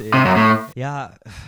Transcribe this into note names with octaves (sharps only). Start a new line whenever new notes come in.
C3
F#2
A2